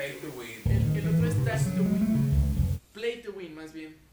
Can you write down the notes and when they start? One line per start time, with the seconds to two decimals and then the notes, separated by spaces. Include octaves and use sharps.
0.65 D1
0.84 D#3
1.04 E3
1.20 G#2
1.38 C3
1.54 C#3
1.66 F#3
1.85 G#3
2.01 A3
2.15 C#3
2.32 C#2
2.56 F1